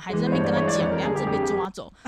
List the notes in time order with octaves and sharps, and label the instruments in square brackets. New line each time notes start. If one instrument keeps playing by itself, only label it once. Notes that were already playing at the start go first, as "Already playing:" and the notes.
[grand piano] E3 G#3
[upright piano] C5
[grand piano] G2 [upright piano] C#5
[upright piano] D5
[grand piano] E3 G#3 [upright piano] C#5
[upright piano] D5
[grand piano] F2 [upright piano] C#5
[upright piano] A#4
[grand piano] D3 G3 [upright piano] G#4
[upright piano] G4
[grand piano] F2 [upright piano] G4
[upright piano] G4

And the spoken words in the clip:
还在那边跟他讲，等下真的被抓走。